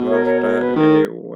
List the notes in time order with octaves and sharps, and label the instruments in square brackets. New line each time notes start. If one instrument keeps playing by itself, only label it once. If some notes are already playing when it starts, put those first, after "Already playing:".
Already playing: [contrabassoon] B2
[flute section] A#4 C#5
A#4 C#5
A#4 C#5
B4
[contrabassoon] D#3 [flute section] A#4